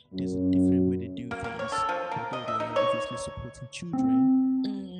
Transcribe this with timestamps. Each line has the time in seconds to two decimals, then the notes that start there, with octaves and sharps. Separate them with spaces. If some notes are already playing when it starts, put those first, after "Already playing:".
0.12 F#2
1.31 A#3
1.44 A#3
1.59 C#5
1.72 A4
1.89 F3
2.11 A#3
2.33 D#5
2.48 E5
2.60 D#4
2.76 C#5
3.93 C4